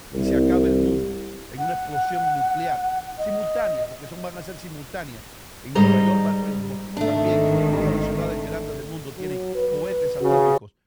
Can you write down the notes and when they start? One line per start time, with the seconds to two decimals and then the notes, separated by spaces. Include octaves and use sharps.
0.14 C2
1.58 F#5
3.18 D#5
5.75 G#2 G3 D#5 A#5
6.97 G#1 D#3 A3 D4
9.17 F#3
9.55 B4
10.21 C#3 F#4